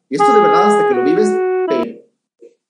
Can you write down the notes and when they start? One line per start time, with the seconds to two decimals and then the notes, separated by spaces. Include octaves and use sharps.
0.20 G#4
0.94 F#4
1.67 E4